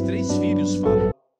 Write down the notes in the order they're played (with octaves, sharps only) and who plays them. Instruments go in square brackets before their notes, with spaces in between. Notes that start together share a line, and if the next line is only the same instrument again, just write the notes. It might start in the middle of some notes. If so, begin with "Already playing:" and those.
Already playing: [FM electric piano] G2 F#3 C4 E4 [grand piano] B4
[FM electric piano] G2 F#3 B3 D4
[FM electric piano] A1 G2 F#3 B3 [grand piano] A4